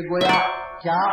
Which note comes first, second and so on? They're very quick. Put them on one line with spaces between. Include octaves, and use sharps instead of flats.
E5 C5 D5 C#6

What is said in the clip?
گویا کیا